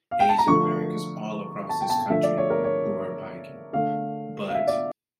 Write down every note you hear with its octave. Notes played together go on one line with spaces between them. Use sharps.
F5
G5
A5
A#5
D3 F3 A3 C#6
A5
G5
A5
D3 F3 A3 E5
D5
C#5
A#4
C#5
D3 A3 F5
F5
E5
D5